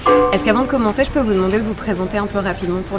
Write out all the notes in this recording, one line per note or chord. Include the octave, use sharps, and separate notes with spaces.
D4 G#4 B4 F#5 C6 D6